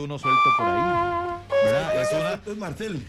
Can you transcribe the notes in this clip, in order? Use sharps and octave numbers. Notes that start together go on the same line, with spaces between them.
D6
F4
C#5
D#5